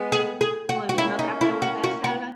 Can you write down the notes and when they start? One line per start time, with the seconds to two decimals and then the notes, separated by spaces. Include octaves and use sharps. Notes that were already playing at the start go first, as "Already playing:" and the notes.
Already playing: G#3 B3
0.12 G#4
0.41 G#4
0.69 F#4
0.89 F#4
0.97 A#3 C#4 E4
1.19 D#4
1.41 E4
1.62 F#4
1.84 F#4
2.04 F#4